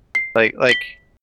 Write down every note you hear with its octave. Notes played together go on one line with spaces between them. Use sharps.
C7
B6 G7